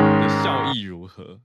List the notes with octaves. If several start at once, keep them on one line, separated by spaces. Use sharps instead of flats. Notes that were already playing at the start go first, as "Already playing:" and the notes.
Already playing: G#2 D#3 G#3 C#4 A#4